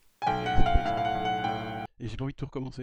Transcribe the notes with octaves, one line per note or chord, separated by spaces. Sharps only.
G#5
B1 G5
F#5
B1
F5
A2 F5
F5
F#5
B1
F#5
F#5
A2 G5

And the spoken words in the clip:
c'est fait exprès. Et j'ai pas envie de tout recommencer.